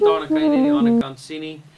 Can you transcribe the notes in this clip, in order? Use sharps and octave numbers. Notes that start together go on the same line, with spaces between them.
G#4
D#4
D#4
D4
C4
D4
A#3